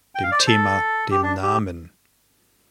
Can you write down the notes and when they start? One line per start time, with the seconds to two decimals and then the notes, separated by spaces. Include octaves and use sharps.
0.15 G5
0.23 F5
0.32 D5
0.39 C5
0.47 A4
1.11 G4
1.23 D4
1.43 G4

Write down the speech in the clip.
dem Thema dem Namen.